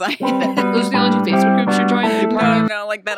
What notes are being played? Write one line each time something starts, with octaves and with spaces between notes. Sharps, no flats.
G3 C4 G4 B4
G3 B3 F#4 B4
A2 G3 D4 G4 B4
G3 C4 E4 G4
G3 B3 D4 F#4
A3 E4 A4
A2 E3 A3 E4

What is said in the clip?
I Th- th- Those are the only two Facebook groups you're joining. You're part no, of. no, like that.